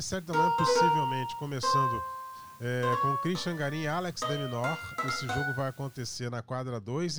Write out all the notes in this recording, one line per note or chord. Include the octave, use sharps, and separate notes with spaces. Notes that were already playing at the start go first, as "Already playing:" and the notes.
A#4
C5
B4
A#4
C5
C5
C#5
D5
D#5
F5
E5
F5
F#5